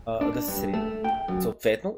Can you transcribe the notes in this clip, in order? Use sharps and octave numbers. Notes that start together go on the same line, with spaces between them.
D4
G2
A3
G5
F#2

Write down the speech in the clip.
а, да се срини. Съответно,